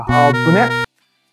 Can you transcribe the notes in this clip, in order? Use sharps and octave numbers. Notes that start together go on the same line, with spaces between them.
B2 F#4
A#4
A#4